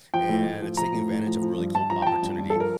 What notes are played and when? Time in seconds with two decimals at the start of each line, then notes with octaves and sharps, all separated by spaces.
0.14 F3 G5
0.29 A2
0.46 A2
0.62 F3
0.77 F3 A#5
0.94 A2
1.11 A2
1.27 F3
1.42 F3
1.58 G2
1.75 G2 A5
1.90 F3 A#5
2.02 G5
2.06 F3 A5
2.22 G2
2.38 G2
2.50 A4
2.55 F3 A#4